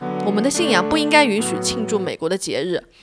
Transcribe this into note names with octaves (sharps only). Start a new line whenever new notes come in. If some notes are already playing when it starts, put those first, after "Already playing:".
Already playing: D3 F#3 B3
D3 A3 D4
A2 F#3 B3 F#4